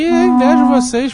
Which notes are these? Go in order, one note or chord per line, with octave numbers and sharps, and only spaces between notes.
B3